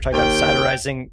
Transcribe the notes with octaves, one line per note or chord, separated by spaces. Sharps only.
D#2 G5